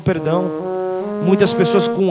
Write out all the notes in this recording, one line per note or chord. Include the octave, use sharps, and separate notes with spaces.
D#3
F#3
G#3
A#3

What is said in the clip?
perdão, muitas pessoas com